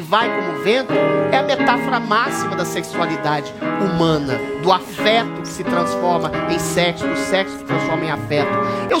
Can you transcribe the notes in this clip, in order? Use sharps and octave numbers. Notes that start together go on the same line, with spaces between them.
G#3 C#4 E4 G#4
D#3 G3 C#4 G#4
E3 A#3 C#4 G#4
E3 A#3 E4 G4
G#3 B3 D#4 G#4
E3 G#3 B3 D#4
G#3 C#4 G#4
E3 G#3 C#4
G3 B3 G4
E3 G#3 D#4 G4
G#3 C#4 G#4
C#3 G#3 B3 D#4 G#4
A#2 G3 C#4 G#4